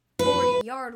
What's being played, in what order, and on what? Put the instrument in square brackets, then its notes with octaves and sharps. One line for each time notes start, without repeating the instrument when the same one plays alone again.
[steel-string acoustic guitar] B4